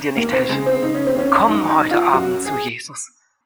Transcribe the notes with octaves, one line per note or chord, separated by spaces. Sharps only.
D#2 A#3
C4
C#3 G#3
C4
C#3 D#4
C#4
C4
D#2 C#4
F#2 D#4
D#4
F#2
F4
F#2 F#4
G#4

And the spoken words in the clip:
dir nicht helfen. Komm heute Abend zu Jesus.